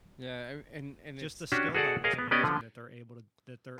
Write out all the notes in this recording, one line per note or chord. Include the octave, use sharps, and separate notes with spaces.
C#4 D4 F#4 G4
F#4 G#4 A4 D5 F#5
G#4 A#4 C#5 D#5 F5
B3
B3 C#4 G4 D5 D#5
D3 F3